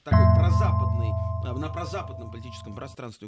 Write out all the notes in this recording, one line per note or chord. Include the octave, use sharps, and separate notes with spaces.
F2 A2 E5 C6